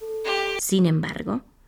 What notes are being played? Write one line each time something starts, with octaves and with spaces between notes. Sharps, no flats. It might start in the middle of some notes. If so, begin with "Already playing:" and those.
Already playing: A4
G4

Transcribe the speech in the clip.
Sin embargo,